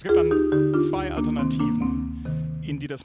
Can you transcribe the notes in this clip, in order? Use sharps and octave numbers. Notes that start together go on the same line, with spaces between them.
D#2 F4 G#4
D#4 G4
D3 D#4 G4
D4 F4
D2
A#3 D4
C3 D#3 C4
A#3 D4
D2 C4
C3 D#3